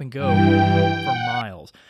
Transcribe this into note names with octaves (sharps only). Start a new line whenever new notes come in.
G2 E3 G5
F#5